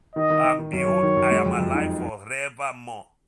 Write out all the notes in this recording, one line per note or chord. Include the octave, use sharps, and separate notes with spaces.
D#3 D#5
D#3
D#3
D#3
F#2 C#5
F#2
D#3
F#2
G#3
F2
F2
D#4